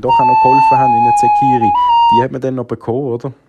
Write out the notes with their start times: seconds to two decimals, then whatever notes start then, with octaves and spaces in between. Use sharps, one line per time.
0.08 A#5
0.20 A5
0.77 G#5
1.61 G#5
1.75 B5
1.89 A#5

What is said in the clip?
doch auch noch geholfen haben, wie eine Zekiri, die hat man dann noch bekommen, oder?